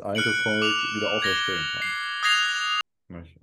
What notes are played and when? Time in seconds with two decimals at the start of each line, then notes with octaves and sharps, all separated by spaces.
0.15 F6 F#6 C#7 D7 F#7
0.62 D6 F7
1.22 G#6 A#6 G7
1.82 C7
2.23 D#6 F#6 G#6 A#6 C7 F7